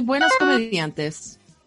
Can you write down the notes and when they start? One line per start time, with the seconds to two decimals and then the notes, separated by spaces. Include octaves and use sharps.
0.21 F#5
0.31 C5
0.40 F#4